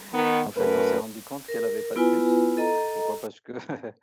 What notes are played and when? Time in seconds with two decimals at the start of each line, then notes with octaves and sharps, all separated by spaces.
0.14 D#3 B3
0.57 F#2 A3 A#4 B4
1.48 A#4
1.96 B3 E4 F4 B4 G#5
2.57 A4 D#5 A#5